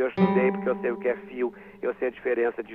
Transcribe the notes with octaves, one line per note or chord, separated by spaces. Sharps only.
G3 G#3